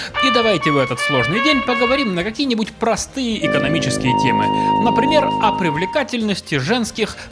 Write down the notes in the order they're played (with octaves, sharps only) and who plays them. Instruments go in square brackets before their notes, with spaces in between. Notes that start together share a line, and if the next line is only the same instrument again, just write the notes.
[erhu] D5
C#6
D5
C#5
C#5
[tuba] G#1 [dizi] D5
[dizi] A#5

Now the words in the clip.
И давайте в этот сложный день поговорим на какие-нибудь простые экономические темы. Например, о привлекательности женских